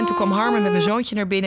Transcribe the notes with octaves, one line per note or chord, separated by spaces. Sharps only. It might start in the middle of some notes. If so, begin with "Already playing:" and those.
Already playing: F4
G#4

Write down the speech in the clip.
En toen kwam Harmen met mijn zoontje naar binnen.